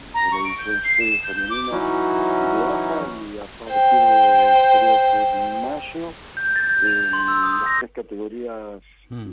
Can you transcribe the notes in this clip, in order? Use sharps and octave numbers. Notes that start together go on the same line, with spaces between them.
A#5
C#6
D7
G6
C7
E7
G6
G6
D6
E3 F#3 C#4 D#4 E4 F#4
C5 G5
G6
A6
G6
F7
C6
E6
D#6
A#6